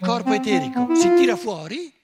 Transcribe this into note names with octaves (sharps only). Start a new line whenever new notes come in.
F#3
C4
C4
B3
E4
F4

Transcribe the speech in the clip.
corpo eterico si tira fuori,